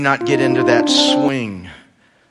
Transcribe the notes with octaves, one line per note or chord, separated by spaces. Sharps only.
F4
D#4
F4
G4
F4
D#4
D4
C4
D4
C4